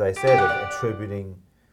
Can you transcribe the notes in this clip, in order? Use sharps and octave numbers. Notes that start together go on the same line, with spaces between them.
G4
G4
F#5
D5